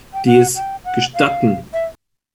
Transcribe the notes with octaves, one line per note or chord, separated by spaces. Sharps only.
G5
F#5
G5
F#5
F5
E5